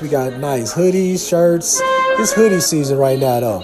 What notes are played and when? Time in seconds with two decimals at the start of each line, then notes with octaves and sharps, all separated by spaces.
1.76 C5
2.30 C#5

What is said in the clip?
We got nice hoodies, shirts. It's hoodie season right now, though.